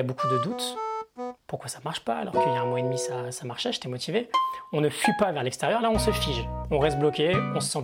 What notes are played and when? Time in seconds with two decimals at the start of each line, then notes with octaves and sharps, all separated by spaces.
0.19 D5
0.50 B3
0.76 A4
1.17 B3
2.33 F#4 B4 E5 A#5
4.34 C6
5.04 G#5
5.95 B1 B3 D#4 A#4
6.81 F#4
7.33 C#3 G3 B3 D5 G6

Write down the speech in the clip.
a beaucoup de doutes, pourquoi ça marche pas alors qu'il y a un mois et demi ça, ça marchait, j'étais motivé. On ne fuit pas vers l'extérieur, là on se fige, on reste bloqué, on se sent